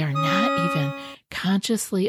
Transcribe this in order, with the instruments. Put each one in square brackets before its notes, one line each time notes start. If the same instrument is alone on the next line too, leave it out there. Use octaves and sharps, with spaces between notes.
[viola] C#4 [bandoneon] D#6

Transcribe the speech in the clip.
are not even consciously